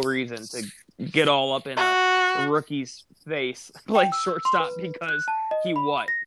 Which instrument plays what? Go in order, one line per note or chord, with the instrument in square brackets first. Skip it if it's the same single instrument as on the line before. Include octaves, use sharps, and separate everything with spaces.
[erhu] F#4
[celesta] G5
E6
C6
B4
F#6
A5
D#5
B5
A#6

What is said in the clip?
reason to get all up in a rookie's face playing shortstop because he what